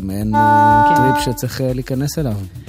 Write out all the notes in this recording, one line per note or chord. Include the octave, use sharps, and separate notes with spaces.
D4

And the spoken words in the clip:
מעין אה, כן. טריפ שצריך אה, להיכנס אליו.